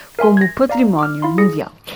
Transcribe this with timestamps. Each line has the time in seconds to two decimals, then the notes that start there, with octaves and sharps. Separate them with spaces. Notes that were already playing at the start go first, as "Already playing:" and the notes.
0.19 A#4 E5 G#5 C6
0.37 G#6 A#6
0.70 D5 F5 A#5
0.99 D6 F6
1.22 E4 F5 B5 C6
1.38 G#4 D#6 A#6 C#7